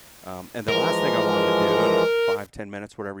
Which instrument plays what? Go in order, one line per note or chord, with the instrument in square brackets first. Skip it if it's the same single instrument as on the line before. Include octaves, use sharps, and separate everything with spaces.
[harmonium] E3 F3 G#3 [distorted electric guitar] A#4